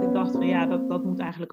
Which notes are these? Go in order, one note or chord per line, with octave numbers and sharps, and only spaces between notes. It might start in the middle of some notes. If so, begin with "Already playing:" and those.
Already playing: B3 C#4
A#3 C4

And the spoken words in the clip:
ik dacht van ja, dat, dat moet eigenlijk